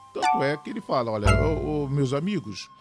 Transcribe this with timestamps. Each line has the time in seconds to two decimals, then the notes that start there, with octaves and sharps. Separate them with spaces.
0.22 F#5 A5 D6
1.25 A#1 G2 A3 E5 F6 C7